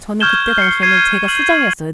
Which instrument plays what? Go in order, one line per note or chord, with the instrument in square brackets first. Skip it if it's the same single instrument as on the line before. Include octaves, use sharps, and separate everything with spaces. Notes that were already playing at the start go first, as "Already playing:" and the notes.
[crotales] C#6 F6 G6 G#6 E7 G7
C7 C#7
G#6 C7 C#7 D#7
F6 F#7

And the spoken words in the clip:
저는 그때 당시에는 제가 수장이었어요